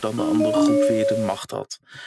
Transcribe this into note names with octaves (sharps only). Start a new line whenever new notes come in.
D#4
D#5
D4
C#5